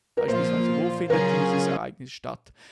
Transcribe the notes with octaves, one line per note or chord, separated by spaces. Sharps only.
A#4
A#2 F3 A#3 F4 C5
C#3 F#3 C#4 F4 G#4 A#4